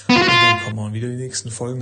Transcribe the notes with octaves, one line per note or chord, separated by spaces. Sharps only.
B3
F4
F#4
F4